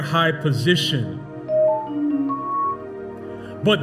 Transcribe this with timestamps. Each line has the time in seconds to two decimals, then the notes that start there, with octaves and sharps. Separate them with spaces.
1.48 D#5
1.68 A5
1.87 D4
2.10 C#4
2.29 C#6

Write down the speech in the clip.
high position. But